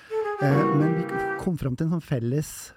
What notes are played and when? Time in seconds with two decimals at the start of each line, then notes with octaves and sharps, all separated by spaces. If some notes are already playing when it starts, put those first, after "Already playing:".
0.10 A4
0.23 G#4
0.37 G4
0.49 C#3 E3 G3 A#3 F#4
0.79 G4
1.08 G4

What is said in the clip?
Eh, men vi kom fram til en sånn felles